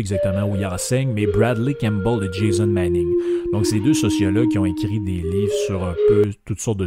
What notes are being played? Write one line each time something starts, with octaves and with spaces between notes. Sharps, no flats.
D5
C5
A#4
C5
G#4
A#4
F4
F4
D#4
D4
D#4
G4
G4
G#4
D5
C5
C5
A#4
G#4
A#4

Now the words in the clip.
exactement où ils enseignent, mais Bradley Campbell et Jason Manning. Donc, c'est deux sociologues qui ont écrit des livres sur un peu toutes sortes de